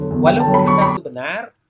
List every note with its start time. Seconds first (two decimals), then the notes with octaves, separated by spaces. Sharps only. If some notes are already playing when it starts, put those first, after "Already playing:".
Already playing: E2 D3 F#3
0.11 E2
0.25 G5
0.40 A5
0.46 D3 F#3
0.54 B5
0.67 C#6
0.81 B5 D6